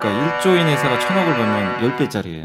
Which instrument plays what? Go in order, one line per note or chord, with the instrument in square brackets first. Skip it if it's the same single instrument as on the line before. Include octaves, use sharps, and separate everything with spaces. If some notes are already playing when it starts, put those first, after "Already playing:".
[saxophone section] B2 [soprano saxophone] D5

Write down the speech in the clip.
그러니까 1조인 회사가 천억을 벌면 10배짜리예요.